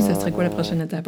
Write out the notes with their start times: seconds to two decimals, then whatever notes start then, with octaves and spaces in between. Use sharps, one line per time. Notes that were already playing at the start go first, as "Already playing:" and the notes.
Already playing: G2
0.31 G#2